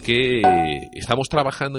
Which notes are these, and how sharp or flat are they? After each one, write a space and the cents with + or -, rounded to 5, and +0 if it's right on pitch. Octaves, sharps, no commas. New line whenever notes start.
F#5 +5